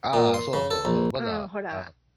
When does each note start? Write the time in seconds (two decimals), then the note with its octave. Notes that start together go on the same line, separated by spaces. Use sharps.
0.13 A#2
0.34 C6
0.53 C#3
0.71 A4
0.85 A#1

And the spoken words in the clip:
ああ、そうそうそう。まだ、うんほらあ